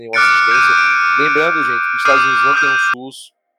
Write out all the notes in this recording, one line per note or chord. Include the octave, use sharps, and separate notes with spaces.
D6 F6 F#6 A6 C#7 D7
G6 D#7
D7
D6 D#6 F6 G6 C7 D#7
D6 D#6 F6 G6 D#7